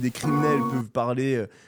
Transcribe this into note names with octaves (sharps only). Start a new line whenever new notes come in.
C#3 A#3 B3 F4 F#5 A#5 C#6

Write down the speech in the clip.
des criminels peuvent parler